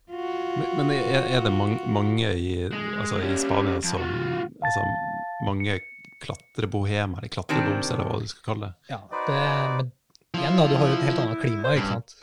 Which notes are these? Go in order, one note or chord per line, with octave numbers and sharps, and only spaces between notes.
F4 F#4
G#3
G3 C#4
F2
F4 F#4
F5 A5 A6
C#7
C3 D#3 C4 D4
D#4 F#4 B4 C5 D5 D#5
F3 E4 F4
C5
G2 C#4